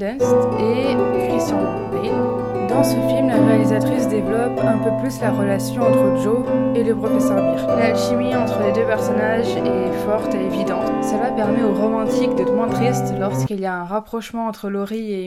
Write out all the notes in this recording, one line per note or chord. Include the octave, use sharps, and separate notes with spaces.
A2 F#3 B3 B4
A4
A2 F#3 B3 G4
G4
F#4
E4
A2 F#3 B3 D4
G4
A4
G4
A2 F#3 B3 A4
G4
G4
F#4
B2 A3 C4 E4
B2 A3 C4 D4
D4
B2 A3 C4 E4
G4
B2 A3 C4 E5
B2 A3 C4
B2 A3 C4 C5
B2 A3 C4
B2 A3 C4 D5
D5
E5
E5
A2 G3 B3 D5
A2 G3 B3 E5
D5
C5
A2 G3 B3
F#4
A2 G3 B3 E4
E4
D3 A3 C4 E4
E4
G4
D3 A3 C4
D3 A3 C4
D3 A3 C4 B4
B4
C3 G3 B3 F#5
G5
F#5
C3